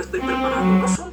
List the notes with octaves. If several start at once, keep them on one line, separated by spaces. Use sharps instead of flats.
C4
F#3